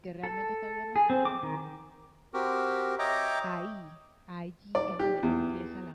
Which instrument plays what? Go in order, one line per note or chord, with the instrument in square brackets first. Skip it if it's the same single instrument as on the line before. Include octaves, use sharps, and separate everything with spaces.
[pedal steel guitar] A4
G#4
C4
D6
D#3
[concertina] C4 F#4 G4 A#4
C#5 D#5 E5 G5 A#5 D6
[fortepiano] D5
G4
E2